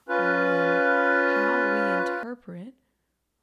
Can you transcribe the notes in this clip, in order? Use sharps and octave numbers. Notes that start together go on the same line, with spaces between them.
C#4 F4 B4